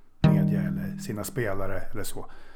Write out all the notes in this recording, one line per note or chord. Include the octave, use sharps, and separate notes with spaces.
D#3 G3